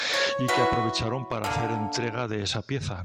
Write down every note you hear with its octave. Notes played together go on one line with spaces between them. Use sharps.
C#5
E3 F#3 F#4 B4
D3 A#3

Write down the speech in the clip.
y que aprovecharon para hacer entrega de esa pieza.